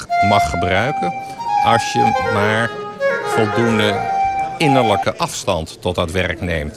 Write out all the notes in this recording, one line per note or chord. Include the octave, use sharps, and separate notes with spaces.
F5
G5
A#5
G#5
G5
G#5
G#5
G5
C5
A#4
G#4
C#5
A#4
G#4
F4
G#4
C5
A#4
G#4
A#4
F5
G5
G#5
G5
F5
G5